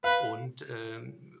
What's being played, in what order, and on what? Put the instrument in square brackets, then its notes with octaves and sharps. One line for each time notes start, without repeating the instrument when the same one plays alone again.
[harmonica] B4 [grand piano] F5